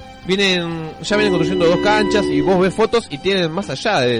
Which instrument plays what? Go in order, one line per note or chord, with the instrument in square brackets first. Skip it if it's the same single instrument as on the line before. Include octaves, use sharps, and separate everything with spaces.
[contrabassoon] D2 [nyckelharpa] B5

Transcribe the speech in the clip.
Vienen, ya vienen construyendo dos canchas y vos ves fotos y tienen más allá de